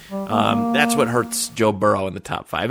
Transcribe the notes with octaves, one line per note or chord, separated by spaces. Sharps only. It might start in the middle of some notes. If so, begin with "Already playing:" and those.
G3
A#3
G3
A#3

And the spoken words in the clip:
um, that's what hurts Joe Burrow in the top five.